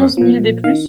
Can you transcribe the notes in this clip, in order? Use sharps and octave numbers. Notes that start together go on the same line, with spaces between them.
A#2 F3
D#3 F5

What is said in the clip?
11 000 D+.